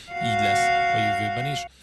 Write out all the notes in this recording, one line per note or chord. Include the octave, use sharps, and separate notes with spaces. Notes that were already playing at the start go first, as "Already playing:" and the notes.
F#4 F5